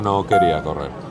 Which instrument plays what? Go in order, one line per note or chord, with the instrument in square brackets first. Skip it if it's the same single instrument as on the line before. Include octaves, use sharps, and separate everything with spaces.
[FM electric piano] F5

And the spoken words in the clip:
no quería correr.